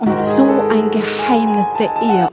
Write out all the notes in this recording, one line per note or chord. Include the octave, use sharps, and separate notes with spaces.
G#2 D#3 F#4
G#4
B4
A4
G#5
G#5
A5
A5
F#5